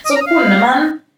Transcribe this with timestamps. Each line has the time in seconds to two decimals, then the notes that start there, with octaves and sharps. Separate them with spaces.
0.05 D#5
0.11 D6
0.16 A#5
0.21 D#6
0.26 F5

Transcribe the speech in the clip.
så kunne man